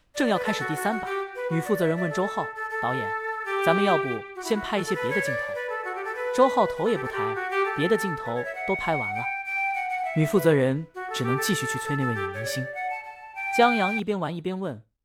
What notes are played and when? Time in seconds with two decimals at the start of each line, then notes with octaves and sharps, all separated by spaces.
0.15 D5
0.25 D5
0.35 B4
0.45 A4
0.60 F#4
0.76 F#4
0.91 F#4
1.05 G4
1.35 B4
1.50 F#4
1.65 D5
1.80 E5
1.96 D5
2.10 A4
2.55 A4
2.70 A4
3.45 G4
4.35 F#4
4.44 E4
4.55 F#4
4.75 A4
4.86 A4
4.95 B4
5.10 C#5
5.25 D5
5.55 B4
5.70 A4
5.85 F#4
5.95 G4
6.05 A4
6.15 B4
6.76 B4
6.85 A4
6.95 G4
7.04 A4
7.12 G4
7.35 F#4
7.50 G4
7.65 A4
8.24 B4
8.35 C#5
8.45 E5
8.55 F#5
9.15 G5
9.45 G5
9.75 F#5
9.90 F#5
10.05 E5
10.35 B4
10.95 F#4
11.10 A4
11.23 G4
11.37 A4
11.84 A4
12.00 A4
12.15 G4
12.34 C#5
12.44 D5
12.75 F#5
12.90 A5
13.04 A5
13.35 G5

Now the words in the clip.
正要开始第三把，女负责人问周浩导演：“咱们要不先拍一些别的镜头？”周浩头也不抬：“别的镜头都拍完了。”女负责人只能继续去催那位女明星。江阳一边玩一边问